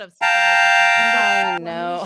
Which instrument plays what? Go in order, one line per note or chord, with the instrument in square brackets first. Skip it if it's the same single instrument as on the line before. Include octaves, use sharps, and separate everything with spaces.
[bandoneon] F5 G5 A5 A#5